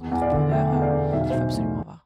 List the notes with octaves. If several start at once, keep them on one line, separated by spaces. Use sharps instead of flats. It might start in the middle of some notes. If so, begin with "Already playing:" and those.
Already playing: E2
E2
D5 F5
D3
A3 E5 G5
E2
D5 F5
E2
B1 E5
F5
B1 C5 E5
A2